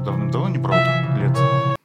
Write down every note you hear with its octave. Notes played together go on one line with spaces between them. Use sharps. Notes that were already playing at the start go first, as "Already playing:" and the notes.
Already playing: C3
E3
F3 E5
E3
C#3
C3
A#2 C#5